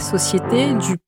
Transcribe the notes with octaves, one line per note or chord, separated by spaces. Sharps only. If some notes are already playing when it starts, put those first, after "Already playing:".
Already playing: G1 F2 D3
F2 C3 F3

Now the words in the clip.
société, du